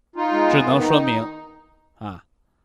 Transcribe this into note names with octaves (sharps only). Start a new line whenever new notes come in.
D#4 F4
G#3
B3
D#3
D#4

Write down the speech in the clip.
只能说明啊，